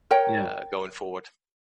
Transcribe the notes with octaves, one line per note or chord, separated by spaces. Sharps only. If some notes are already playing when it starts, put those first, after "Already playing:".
A#4 C#5 G5